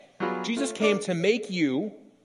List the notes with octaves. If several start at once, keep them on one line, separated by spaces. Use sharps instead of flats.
F#3 G3 B3 F4 F#4 G#4
A3 F4
A#3 D4 D5